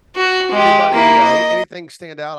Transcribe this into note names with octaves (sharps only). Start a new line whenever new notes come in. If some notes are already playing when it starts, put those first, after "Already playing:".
F#4
G#3 G4
A#3 E4
D#5